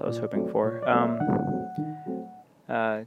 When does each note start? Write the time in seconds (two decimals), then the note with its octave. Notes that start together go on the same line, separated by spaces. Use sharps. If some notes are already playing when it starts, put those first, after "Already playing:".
0.06 A#2 D5
0.35 F#3 A3 C4
0.63 A#2 C#5
0.83 D5
0.92 F#3 A3 C4
1.01 E5
1.20 D#3 F#5
1.49 F#3 A3 C4
1.78 D#3
2.06 F#3 A3 C4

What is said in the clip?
I was hoping for. Um, uh,